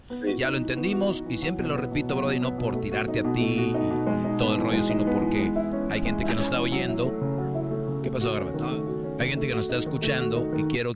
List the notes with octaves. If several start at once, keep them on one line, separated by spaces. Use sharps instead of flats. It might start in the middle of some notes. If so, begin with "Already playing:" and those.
B3
F#4
D#4
E3
B3
F#4
D#4
E3
F#3
B2
B3
B2
F#3
B2
B3
B2
A3
F#4
D#4
B2
A3
F#4
D#4
B2
G#3
D#4
B3
E3
G#3
D#4
B3
E3
G#3
E4
C#4
E3
G#3
E4
C#4
E3
F#3
E4
A3
C#3
F#3
E4
A3
C#3
A3
F#4
C#4
D#3
A3
F#4
C#4
D#3
A3
F#4
D#4
D#3
A3
F#4
D#4
D#3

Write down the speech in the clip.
ya lo entendimos y siempre lo repito, Brody, no por tirarte a ti y, y todo el rollo, sino porque hay gente que nos está oyendo. ¿Qué pasó, Garbanzo? No. Hay gente que nos está escuchando y quiero